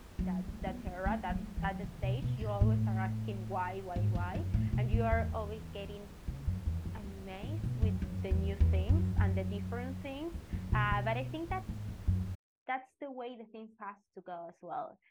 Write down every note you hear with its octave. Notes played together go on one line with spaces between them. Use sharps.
F#3
A3
C#4
B3
C#4
A3
F#3
G#3
E3
F#3
D3
B2
B2
A2
A2
G#2
F#2
F#2
A2
B2
A2
E2
C#3
F#2
E2
F#2
E2
G#2
B2
F#2
F#2
E2
E2
F#2
F#2
E2
F#2
B2
B2
A2
G#2
F#2
F#2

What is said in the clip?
that that era, that that stage. You always are asking why, why, why, and you are always getting amazed with the new things and the different things. Uh, but I think that's that's the way the things has to go as well.